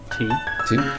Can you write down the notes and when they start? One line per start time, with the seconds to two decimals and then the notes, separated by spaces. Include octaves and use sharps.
0.11 F#6
0.30 A5
0.47 G#6
0.59 E6
0.78 C#3